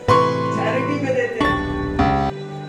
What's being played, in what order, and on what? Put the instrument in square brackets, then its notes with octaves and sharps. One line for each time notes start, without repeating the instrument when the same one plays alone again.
[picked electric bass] A2 C3 E3 [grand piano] B4 C6 C#6
[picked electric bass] D#1 B1 D4 [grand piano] C#6 A6
[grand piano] C#2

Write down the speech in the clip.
चैरिटी में देते। हैं